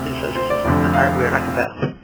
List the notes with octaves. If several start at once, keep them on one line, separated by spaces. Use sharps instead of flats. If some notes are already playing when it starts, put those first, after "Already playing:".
Already playing: D2 C3
C5
D5
F1 F2 D3 D5
F5